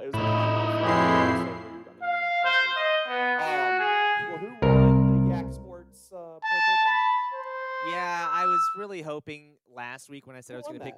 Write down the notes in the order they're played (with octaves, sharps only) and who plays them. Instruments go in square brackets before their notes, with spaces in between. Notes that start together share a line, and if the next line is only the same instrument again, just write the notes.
[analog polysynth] A2 [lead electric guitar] D#4 E4
[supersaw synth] F2 E4 C7 [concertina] G#3 G4 C#5 [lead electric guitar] B4 D#5
[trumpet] F5
C5
D#5
B3
F#4
G#4
[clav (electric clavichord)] C2 A#4
[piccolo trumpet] A5
B5
C5
E6